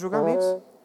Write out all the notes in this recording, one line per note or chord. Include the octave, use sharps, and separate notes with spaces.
D3
E3
F#3